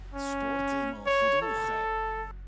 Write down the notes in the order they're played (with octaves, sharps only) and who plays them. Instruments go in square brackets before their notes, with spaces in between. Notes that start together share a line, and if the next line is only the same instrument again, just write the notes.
[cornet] C#4
C#5
A4